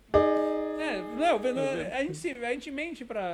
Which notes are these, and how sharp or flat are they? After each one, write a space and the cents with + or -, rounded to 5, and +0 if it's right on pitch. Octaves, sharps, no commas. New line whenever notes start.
D#4 +0 G#4 +0 D5 +25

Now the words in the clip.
É, não, a gente, se- a gente mente pra.